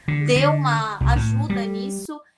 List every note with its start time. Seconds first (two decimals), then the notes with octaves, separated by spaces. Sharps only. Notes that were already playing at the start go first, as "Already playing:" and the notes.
0.08 D3
0.36 D3
1.01 C2
1.16 A2
1.50 G3